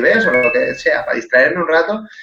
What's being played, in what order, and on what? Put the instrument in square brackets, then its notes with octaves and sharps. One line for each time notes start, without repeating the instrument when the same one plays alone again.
[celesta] G6
G#6
C#7
E7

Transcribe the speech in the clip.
Birds o lo que sea, para distraerme un rato,